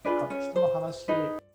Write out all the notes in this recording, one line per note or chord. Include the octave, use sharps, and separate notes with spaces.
D4 F4 G#4 B4 D5
C#4 C#5
C5
D#4 G#4 B4